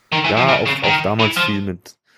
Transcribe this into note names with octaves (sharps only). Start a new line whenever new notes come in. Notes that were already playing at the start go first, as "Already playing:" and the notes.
D#3
E3
F3
C#3
C#3
D#3
E3
F3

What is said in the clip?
ja, auch, auch damals viel mit